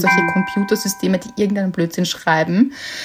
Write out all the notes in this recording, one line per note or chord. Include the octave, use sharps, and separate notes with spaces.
G5 B5 C6 G6 C7 D7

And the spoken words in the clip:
solche Computersysteme, die irgendeinen Blödsinn schreiben.